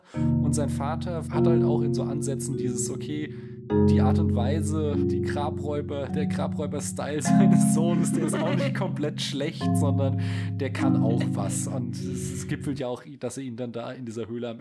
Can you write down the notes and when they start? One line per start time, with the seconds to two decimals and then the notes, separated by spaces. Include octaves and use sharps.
0.14 F2 C3 D#3 A#3 D#4
1.33 C3 F3 A#3 F4
2.51 A#2 G#3 D#4 F#4
3.70 F#2 C#3 G#3 D#4 G#4
4.87 A#2 F#3 C#4 F4
6.06 G#2 D#3 F#3
7.25 C#3 F3 G#3 C4
8.43 C3 F#3 C4
9.61 G#2 F3 C4
10.79 C3 F#3 C4 D#4
11.98 F2 C#3 F#3 C4 F#4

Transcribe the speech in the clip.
Und sein Vater hat halt auch in so Ansätzen dieses, okay, die Art und Weise, die Grabräuber, der Grabräuber-Style seines Sohnes, der ist auch nicht komplett schlecht, sondern der kann auch was. Und es, es gipfelt ja auch, dass er ihn dann da in dieser Höhle am